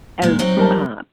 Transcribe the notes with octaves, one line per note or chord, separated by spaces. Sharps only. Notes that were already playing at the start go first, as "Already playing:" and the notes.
A#2 G#3
F#3 C4 D#4
G3 A#4 A5